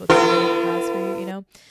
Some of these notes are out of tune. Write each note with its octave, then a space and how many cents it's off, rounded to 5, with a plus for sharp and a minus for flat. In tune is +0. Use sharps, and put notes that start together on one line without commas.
B3 +30 F4 -45 A#4 -40